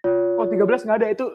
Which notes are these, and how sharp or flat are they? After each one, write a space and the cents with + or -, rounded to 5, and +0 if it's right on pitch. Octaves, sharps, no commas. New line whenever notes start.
F4 +10 C#5 +30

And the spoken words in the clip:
Oh 13 nggak ada itu.